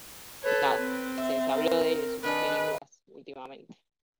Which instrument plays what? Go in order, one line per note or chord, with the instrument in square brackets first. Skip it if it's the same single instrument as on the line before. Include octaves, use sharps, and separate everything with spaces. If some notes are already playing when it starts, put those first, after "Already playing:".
[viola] A4 C#5 [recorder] B4
[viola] C4
[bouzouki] E5
[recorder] A#4
[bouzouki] D#3 D#4 G#4 [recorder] D4 [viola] B4